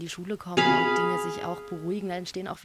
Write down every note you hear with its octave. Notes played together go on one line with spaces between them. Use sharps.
G#4 F5 B5